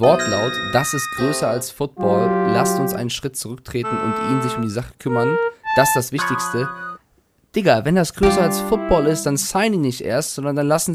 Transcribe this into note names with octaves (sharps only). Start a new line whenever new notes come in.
B1 C5 E5 D#6
F6 G6 G#6 A#6
A3 C4 G4
F#3 F4 G4
A3 E6
A#4
A5
F3 C#5 B5 C#6 D#6 F#6 G#6
G3 D4 F4 G4
E4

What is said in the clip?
Wortlaut, das ist größer als Football, lasst uns einen Schritt zurücktreten und ihn sich um die Sache kümmern, das ist das Wichtigste. Digga, wenn das größer als Football ist, dann sign ihn nicht erst, sondern dann lassen